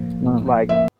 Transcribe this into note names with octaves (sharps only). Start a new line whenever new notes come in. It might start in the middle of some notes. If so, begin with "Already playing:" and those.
Already playing: A2 F3 A#3
A2
F3 A#3 E5